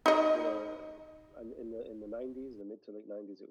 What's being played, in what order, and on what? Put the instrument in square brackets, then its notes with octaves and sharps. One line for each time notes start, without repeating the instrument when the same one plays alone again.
[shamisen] D#4 D#5